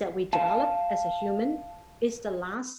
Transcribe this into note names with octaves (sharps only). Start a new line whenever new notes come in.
F5 A5